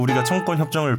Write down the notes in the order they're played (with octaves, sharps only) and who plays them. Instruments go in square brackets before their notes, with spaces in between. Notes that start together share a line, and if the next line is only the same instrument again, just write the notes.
[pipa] G#3 F4 G#4 [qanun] A4 [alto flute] G#5